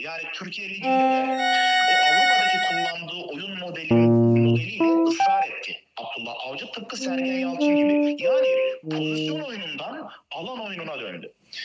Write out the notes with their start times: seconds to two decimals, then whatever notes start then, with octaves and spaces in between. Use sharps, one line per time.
0.83 C4
1.36 F#5 A#6
3.91 A#2
4.80 E4
5.20 G5
7.00 C4
7.59 D4
8.23 C5
8.85 D#3